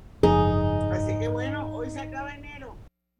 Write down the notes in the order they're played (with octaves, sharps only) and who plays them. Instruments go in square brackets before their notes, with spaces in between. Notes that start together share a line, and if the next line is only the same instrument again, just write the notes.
[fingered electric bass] F#1 F3 [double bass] G#2 [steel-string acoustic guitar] D#4 [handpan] G#4